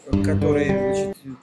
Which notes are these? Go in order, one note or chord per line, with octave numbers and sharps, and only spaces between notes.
G2
D3
G3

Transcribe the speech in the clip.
Который, значит,